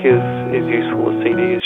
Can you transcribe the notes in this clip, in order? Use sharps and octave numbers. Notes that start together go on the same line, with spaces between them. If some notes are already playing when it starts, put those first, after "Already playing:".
Already playing: F#3
B2
E3
A2
F#3 F#6